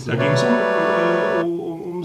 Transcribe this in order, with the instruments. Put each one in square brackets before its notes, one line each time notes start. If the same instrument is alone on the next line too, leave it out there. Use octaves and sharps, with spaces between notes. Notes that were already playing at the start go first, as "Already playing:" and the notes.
[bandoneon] F#3 G3 A3 B4 C#5 D5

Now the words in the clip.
so. Da ging es um, äh, um, um